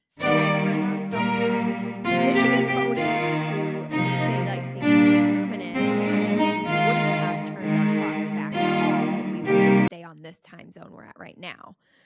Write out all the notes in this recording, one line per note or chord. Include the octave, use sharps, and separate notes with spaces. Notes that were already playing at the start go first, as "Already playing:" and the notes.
D#3 G3 A#3 D5
A#2 G3 A#3 A#4
C3 F3 A#3 F4
G4
G4
D#3 A#3 F4
C3 F3 A#3 D#4
A#2 G3 A#3 D4
A#2 G#3 C4
D4
D#4
D#3 G#3 F4
D#3 G#3
D#3 G3 A#3 F4
C3 D#3 G3 A#3 G4